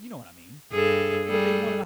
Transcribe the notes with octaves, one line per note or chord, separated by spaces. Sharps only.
G2 G#4 A4
G3 G#4 A4